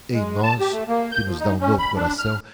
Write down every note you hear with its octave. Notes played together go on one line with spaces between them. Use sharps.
G#3
A5
G4
A3
A#3
G6
F3
D#4
C#4
B5
D4
F6